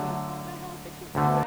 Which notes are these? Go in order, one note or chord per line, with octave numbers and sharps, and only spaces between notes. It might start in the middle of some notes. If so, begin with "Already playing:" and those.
Already playing: D3 F#3 A3
D2 D3 A3